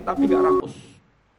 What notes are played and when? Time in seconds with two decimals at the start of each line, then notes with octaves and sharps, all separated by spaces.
0.17 C#4
0.29 F#4